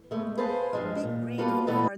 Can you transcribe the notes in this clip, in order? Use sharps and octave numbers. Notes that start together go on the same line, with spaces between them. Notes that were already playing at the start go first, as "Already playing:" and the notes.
G#3 A3
G#4 B4 C5 F5 A5
G2 F3 G#3
A#2
G3 A#3 B3 F4 F#4 A4
A#2 E3 A3 B3 D#4 A4